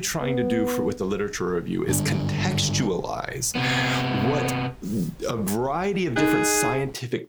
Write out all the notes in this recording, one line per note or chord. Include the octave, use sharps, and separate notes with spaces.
B3
G#1 G2 D3
C3 B3
D#4 G#4 F#6